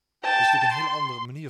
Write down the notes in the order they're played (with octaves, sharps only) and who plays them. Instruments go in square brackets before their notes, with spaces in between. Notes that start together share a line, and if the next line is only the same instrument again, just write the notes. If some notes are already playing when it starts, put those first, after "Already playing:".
[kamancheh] G5 A5
C6